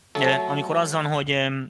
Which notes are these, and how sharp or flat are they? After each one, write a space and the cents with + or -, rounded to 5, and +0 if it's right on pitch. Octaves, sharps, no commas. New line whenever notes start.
F#3 +0 A3 +0 A4 -30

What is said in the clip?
amikor az van, hogy